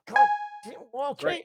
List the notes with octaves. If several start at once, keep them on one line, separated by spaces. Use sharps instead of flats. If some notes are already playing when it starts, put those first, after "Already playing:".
G#5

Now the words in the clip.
God, okay, Right.